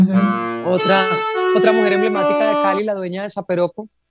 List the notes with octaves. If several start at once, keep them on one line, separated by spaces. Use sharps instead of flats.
A#2
A4
F#4
D4